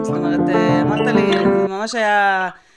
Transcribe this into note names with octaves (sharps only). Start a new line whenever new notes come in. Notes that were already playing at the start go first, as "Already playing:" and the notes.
Already playing: A3 C4
D3
D4
F3
A3
D3
D3
A3
G3
F4
G3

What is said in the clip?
זאת אומרת, אה, אמרת לי, זה ממש היה